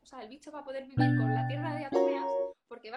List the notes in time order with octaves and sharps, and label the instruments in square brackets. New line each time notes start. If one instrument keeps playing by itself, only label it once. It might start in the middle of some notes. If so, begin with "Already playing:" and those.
[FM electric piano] B2 B3 D4 G5 A6
C#4 F4 F#4 A#4 C#5 A#5